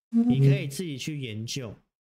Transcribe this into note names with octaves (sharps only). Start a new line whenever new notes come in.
A#3
B3
C#3